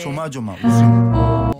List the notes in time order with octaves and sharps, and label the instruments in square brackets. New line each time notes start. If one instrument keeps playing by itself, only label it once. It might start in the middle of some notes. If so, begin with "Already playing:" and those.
[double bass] A#2 F#3 [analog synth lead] A#3
[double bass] C2 E4